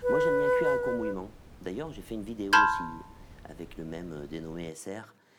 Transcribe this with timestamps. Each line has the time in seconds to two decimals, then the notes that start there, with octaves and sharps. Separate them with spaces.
0.03 B4
2.53 A5 B5 C6 F6 G6 G#6